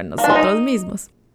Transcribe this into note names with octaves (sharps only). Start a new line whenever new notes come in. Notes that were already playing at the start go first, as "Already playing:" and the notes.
A#3
D4
G#3
D#4